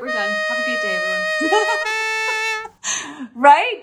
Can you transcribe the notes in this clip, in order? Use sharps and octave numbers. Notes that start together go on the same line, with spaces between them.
D#5
A4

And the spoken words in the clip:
We're done. Have a great day, everyone. right?